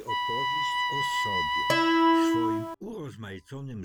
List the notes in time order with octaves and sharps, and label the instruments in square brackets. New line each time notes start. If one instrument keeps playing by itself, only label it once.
[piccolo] B5
[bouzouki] E4